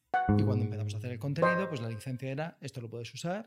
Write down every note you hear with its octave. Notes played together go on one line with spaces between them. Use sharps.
F#5
G#2
C5 D#5